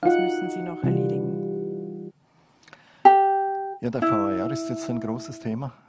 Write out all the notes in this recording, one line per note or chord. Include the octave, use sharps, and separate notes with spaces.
D#4 F4 F#4 F5 F#5
C3 E3 G3 F4
G4
E4